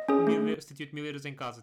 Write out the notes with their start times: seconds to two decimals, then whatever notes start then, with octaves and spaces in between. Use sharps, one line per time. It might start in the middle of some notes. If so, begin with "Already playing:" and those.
Already playing: D#5
0.08 C#4 G#4
0.27 A3